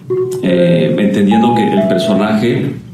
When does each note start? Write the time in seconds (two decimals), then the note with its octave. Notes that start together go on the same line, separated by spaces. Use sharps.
0.10 F#4
0.48 C5
1.31 G#5
1.77 E5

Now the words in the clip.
eh, entendiendo que el personaje